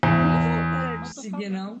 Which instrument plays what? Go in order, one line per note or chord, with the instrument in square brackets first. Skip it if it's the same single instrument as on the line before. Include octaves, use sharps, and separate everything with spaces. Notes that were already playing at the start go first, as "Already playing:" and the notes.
[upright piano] E2